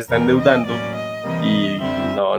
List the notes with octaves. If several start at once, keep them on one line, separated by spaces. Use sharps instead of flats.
E2 B2 G3 A#4
D#5
A2 F#3 A#3 C#4 D5
D#5
C3 E3 G3 A#3
F#2 D3 G3 C4 E5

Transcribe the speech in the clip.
está endeudando y no,